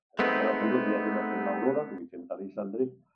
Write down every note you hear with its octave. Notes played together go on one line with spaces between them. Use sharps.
G#3 A3 B3 C4 D#4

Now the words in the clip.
por ejemplo, Criaturas en la Aurora de Vicente Alexandre